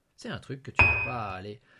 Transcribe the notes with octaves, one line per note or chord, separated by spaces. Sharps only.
D#7